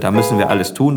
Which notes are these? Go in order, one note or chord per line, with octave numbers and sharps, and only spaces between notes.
G#4 B4 F5 G#5
B4 F5 B5